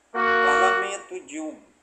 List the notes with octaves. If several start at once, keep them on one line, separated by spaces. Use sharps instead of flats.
A#3 F#4